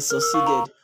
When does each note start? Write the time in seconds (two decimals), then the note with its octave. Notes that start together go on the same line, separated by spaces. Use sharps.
0.10 A#4 F6
0.22 E6
0.34 F5 C#6
0.47 A#5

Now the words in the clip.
succeeded